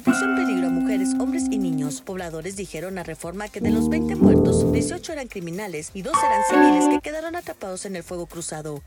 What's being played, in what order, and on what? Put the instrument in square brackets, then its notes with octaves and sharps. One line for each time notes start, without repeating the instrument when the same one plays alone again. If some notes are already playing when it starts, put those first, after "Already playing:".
[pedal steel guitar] C4 E5 F#5 F6
[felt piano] D#2 A#3
E1 A#1 F2 A2 G4
[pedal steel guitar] C5 C#6 [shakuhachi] A5
[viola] D4 [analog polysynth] F#4 C#5